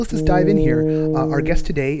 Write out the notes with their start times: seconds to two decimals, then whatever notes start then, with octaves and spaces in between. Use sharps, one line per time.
0.12 D#3